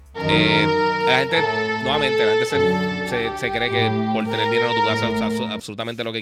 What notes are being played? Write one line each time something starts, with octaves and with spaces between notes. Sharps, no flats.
F#2 D#3 A#4
A2 A4
A4
F#2 D3 A4
G4
A2
A#4
A2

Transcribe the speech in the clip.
Eh, la gente nuevamente, la gente se, cree que por tener dinero tú puedes hacer absolutamente lo que